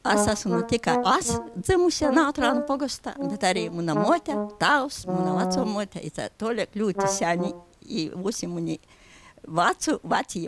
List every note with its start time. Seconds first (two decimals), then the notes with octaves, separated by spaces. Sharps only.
0.11 G#3
0.49 A#3
0.88 B3
1.26 A#3
2.02 C4
2.40 D4
3.17 C#4
3.54 A3
3.93 G#3
4.31 G#3
5.06 F#3
6.97 G3
7.35 F3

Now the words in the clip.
es esmu ne tikai es dzimusi Nātrāna nu, pogostā, bet arī mana mote, tavs, mana veco mote, ir tā toliek ļoti seni, būsi muni vacu, veci,